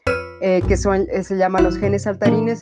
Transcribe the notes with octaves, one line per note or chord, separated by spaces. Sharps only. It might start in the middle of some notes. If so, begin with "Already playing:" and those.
F2 B4 C#5 E6 F6 D#7
B1 F#2 A2
G#1 F#3 E4 F#4 E5 F#6
G2 C3
A#2 E3 A#3 D4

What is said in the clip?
eh, que eh, se llaman los genes saltarines.